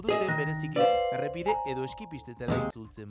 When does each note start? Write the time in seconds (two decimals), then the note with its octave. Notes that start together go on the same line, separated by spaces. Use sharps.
0.09 G#4 D#5 E5
0.28 D#3 F#6 A#6
0.76 B4 C5 D5 F5
1.46 G#5 A#5
2.48 D#2 C3 G#3